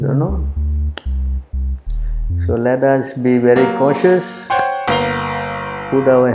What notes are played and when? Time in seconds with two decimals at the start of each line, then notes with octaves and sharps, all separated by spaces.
0.01 C#3
0.29 C#2
0.56 D2
1.06 C2
1.53 C2
1.87 D#1
2.30 F2
3.56 F#3 A#3
4.50 C5 C#5 F#5 G5 C6
4.88 G1 A#3 B3 F5 A#5 G7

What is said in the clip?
don't know. So let us be very cautious, put our